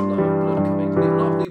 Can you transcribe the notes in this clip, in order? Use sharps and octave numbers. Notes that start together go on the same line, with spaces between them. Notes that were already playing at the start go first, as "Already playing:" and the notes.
Already playing: G2 C6
E3 G3
G2
E3 G3